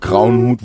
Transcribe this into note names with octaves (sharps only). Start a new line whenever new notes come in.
F#4